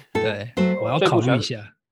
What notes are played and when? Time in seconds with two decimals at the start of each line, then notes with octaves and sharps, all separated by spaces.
0.15 A2 A4
0.57 F#3 A3 C5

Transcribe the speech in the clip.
对，我要考虑一下，